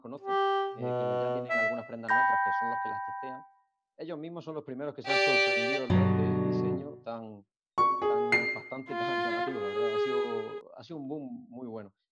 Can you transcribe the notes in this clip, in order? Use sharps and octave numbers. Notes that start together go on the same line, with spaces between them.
G4
B2
E5
G5 B5 G6 A#6
G4 D5
G2 B2 D3 F#3
C#6
G#4
C7
F4
G#4